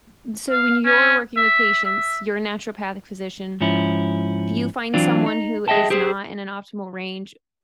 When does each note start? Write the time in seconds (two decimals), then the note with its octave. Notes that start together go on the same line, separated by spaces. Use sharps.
0.51 F5
0.86 C#4
1.37 E5
1.85 E5
3.61 G#2 F3 C#4 E4
4.94 E3 F#3 C4 D4 F4
5.26 D#4
5.68 G#4 D#5 E5 G5 A5
5.90 G4 G#4 C5